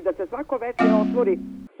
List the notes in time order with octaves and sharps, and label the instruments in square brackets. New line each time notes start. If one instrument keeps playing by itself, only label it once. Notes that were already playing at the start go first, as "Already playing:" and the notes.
[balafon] G3 A#3 C4 F4 F5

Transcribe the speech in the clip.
da se svako veče otvori s